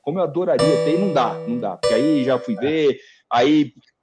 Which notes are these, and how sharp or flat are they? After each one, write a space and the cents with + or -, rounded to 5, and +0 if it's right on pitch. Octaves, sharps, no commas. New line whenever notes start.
E3 -20 D5 +0
B4 +0 D5 +0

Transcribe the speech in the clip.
Como eu adoraria ter, e não dá, não dá. Porque aí já fui é. ver, aí